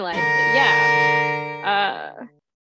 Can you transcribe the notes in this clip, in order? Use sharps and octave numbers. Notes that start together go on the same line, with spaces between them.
D3 A#4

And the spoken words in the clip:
life. But yeah, uh,